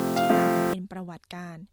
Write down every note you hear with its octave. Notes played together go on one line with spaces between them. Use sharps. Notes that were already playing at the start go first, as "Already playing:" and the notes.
Already playing: C3 F3 A3
F5
C3 F3 A3